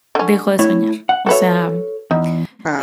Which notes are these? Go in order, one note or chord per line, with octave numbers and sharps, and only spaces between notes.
D3 C#4
A3 E4 C#5
F#5
F#4 A4 B4 C#5 E5
E2 D#4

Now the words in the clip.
dejo de soñar. O sea, ah.